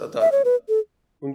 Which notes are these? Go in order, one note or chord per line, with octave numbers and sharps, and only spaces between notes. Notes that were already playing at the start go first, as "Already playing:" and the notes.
E5
C#5
B4
A4